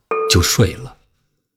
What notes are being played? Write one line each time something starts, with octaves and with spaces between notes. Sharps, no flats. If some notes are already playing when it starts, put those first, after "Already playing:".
A4